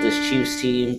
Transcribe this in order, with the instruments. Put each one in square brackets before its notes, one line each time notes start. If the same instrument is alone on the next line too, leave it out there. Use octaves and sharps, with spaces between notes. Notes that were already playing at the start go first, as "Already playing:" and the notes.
Already playing: [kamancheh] D4